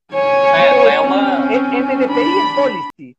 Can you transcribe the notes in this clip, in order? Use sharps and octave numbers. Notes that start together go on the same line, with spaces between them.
C#5 G#5
C4 C#4
D4 B5